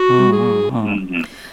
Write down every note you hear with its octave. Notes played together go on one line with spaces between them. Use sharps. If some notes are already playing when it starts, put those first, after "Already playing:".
Already playing: F#4
G#4